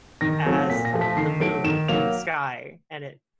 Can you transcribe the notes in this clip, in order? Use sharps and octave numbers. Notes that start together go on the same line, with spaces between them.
D#3 A#6
F#3 A3 C4
A#2 B6
A#6
F3 A3
B6
D#3 C7
F#3 A3 D7
D#3 E7
F#3 A#3 F7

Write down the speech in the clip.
as the moon in the sky and it